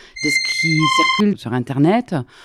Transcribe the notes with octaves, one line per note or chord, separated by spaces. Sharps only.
C7
C6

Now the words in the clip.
de ce qui circule sur Internet,